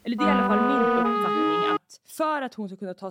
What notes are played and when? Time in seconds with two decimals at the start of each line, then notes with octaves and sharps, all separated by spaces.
0.20 G3 B3
0.49 G#3 B3
0.77 A#3
1.05 G#4
1.34 D#4